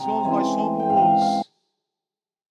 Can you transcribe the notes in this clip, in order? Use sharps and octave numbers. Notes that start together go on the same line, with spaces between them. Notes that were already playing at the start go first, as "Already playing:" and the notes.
Already playing: C3 A#5
C#3 E3 G#3 C4 G#5
G5
G#2 E3 G#3 F5
F5